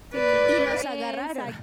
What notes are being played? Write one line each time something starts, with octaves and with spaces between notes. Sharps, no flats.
B4 D5